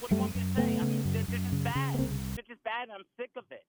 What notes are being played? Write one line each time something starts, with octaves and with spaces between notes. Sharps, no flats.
F#2 G3 A3
F#2
C#3 A3 B3
C#3
F#2
F#2
C#3
C#3
B3
C2 A#3 C4